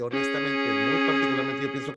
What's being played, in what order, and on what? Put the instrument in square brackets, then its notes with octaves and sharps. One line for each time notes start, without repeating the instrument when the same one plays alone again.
[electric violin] C#4 G#4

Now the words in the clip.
honestamente, muy particularmente, yo pienso